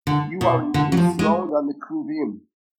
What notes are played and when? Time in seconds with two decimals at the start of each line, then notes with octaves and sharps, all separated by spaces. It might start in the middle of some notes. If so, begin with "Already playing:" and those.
0.07 D3
0.41 B2
0.74 D3
0.92 F#3
0.97 F3
1.19 G#3